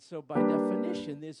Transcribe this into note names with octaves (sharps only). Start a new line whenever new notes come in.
G3 A#3 D4 G4 B4